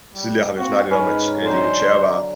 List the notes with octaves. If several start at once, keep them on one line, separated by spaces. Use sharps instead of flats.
G3
A#3 C4 F#4
G#2 C#4 D#4 B4
D3 F#3 C5